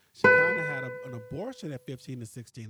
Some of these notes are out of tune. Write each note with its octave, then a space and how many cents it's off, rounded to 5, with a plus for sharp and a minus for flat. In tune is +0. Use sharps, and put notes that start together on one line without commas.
B4 +25